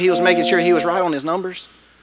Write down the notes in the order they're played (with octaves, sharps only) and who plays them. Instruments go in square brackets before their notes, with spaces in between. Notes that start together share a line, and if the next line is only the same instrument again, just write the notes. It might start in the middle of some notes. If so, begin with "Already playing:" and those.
[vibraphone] A#3 F4 C5 F5